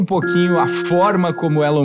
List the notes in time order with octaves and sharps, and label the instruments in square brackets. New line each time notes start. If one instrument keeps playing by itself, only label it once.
[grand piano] F3 [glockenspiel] F6 G#6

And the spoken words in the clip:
um pouquinho a forma como Elon